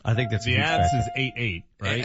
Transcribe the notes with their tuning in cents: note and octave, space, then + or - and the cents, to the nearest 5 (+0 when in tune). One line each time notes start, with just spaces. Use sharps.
F5 -45
F5 +5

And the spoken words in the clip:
I think that's a The huge Avs factor. is 8-8, right?